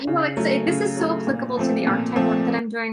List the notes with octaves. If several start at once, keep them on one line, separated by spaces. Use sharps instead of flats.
C#3
F#3 A3
C#3
F#3 A3
A#2
F3 A3 C4
A#2
F3 A3 C4